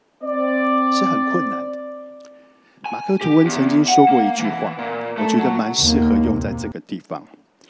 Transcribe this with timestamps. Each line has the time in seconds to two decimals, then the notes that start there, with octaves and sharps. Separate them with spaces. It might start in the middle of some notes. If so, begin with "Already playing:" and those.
0.23 C4 D5
2.86 G#5
3.21 G4
3.45 E2
3.88 F#5
4.08 A#3
4.39 E3
4.78 A#2
5.17 A3
5.39 F#3
5.79 D#2 A#3
6.30 C3